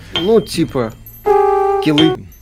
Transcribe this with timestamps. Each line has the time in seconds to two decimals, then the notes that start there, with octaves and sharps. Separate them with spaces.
0.16 G7
1.26 G4 G#4
1.98 F#4 G7